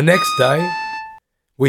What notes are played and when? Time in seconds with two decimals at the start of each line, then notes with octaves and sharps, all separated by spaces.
0.12 D#6
0.59 A5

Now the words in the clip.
next day, we